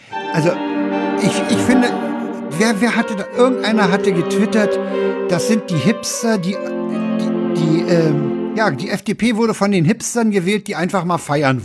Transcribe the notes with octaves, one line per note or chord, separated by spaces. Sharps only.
D#3 G3 A#3 D4 G5 A5
G#5 A#5
G5 A5
F#5 G#5
F#5 G#5
B4 C#5
A#4 C5
G3 C4 A4 B4
G#4 A#4
C#5 D#5
B4 C#5
A#4 C5
B4 C#5
C5 D5
B4 C#5
F3 A3 C4 C5 D5
C#5 D#5